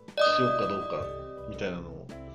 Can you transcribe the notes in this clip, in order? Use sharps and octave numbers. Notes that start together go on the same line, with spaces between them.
D5 D#5 D#6